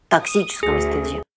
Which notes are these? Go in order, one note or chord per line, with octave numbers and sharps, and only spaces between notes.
D#6
D2 G#4